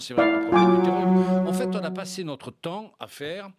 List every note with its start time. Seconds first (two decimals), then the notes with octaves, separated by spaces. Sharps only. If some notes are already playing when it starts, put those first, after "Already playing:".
0.18 E4 D5 F5
0.52 F#3 F4 G#5 D6